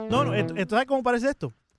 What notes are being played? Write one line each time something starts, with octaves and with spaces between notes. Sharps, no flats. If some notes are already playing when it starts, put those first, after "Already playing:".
Already playing: A3
A2
B2 E3
E3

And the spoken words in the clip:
No, no, esto, esto ¿sabes cómo parece esto?